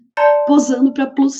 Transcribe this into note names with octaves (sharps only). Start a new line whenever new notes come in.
D5 A5 A#5 C6 G6 C#7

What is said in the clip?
posando para plus